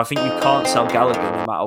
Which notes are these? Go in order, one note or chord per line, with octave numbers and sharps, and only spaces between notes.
F2 D#4
D#4
F2 C4
F3
D#3